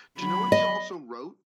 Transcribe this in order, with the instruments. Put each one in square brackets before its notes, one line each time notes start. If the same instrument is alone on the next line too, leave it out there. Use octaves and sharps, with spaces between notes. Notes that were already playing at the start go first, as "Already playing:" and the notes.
[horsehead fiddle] F#3 B5
[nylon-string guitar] D#5